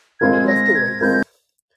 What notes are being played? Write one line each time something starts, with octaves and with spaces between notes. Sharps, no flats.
G#3 C4 F4 A#4 G#6
A#6
G#6
G#3 C4 F4 A#4 G6